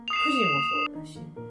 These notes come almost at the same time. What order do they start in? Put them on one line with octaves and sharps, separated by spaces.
F7 D#6 C7 E7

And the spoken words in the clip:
くじもそうだし